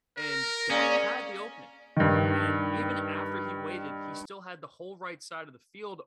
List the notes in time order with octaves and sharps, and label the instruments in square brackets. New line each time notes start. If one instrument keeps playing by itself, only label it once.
[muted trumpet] A#4
[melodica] A#3 G#4 [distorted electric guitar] C#4 [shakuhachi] D5
[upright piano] G2 D#3